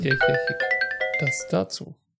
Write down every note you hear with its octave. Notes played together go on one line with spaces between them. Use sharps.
G6
B4 E5 G5 F#6
A6
G6
C5 D#5 F#5 A6
B6
G6
A6
C5 D#5 F#5 B6
C7
C7
C5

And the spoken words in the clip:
Ja. Das dazu.